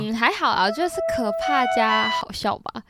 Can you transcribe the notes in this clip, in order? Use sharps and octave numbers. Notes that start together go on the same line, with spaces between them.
E5
F#5
B5